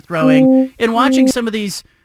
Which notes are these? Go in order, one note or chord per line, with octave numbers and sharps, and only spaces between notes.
C4
C4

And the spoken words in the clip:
throwing and watching some of these